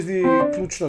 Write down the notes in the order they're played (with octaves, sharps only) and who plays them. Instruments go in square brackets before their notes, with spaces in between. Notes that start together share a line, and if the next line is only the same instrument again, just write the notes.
[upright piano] C4 [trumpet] C5
[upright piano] D4